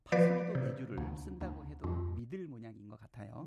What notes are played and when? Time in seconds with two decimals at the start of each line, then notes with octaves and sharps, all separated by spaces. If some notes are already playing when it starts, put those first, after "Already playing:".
0.12 F3 B4 D5
0.55 C3
0.98 D2
1.41 D2
1.84 F2